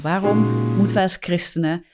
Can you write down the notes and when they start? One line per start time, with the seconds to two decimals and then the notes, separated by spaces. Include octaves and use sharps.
0.23 A#2 C#3 G#3 D#4 F#4